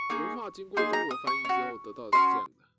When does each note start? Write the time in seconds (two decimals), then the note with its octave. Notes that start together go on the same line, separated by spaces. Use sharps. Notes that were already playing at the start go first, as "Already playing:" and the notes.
Already playing: C#6
0.10 A#3 D#4 G#4
0.77 A#3 D#4 G#4 C6
0.93 A#5
1.11 D#6
1.27 C#6
1.45 C#4 F#4
2.12 C#4 F#4 C6